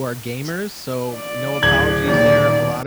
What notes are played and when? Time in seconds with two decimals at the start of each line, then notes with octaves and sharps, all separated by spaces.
1.12 D5
1.62 D1 G#6 F#7
2.07 D#1 D#2 D5